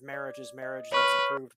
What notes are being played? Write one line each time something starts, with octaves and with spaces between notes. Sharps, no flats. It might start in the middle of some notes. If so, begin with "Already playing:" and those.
D5
D#5
B4 C#5 C#6 F6